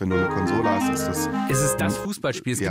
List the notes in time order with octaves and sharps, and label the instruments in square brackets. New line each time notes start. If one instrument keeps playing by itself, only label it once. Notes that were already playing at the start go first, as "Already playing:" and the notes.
[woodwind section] F2 D#3 F4 A#4
D#4 G#4
C4 F4
A#3 D#4
F2 D#3 G#3 C4
G#3 C4
A#3 D#4
G#3 C4
C2 A#2 G#4 C5
G#4 C5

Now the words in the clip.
Wenn du eine Konsole hast, ist das es ist das Fußballspiel, es Ja.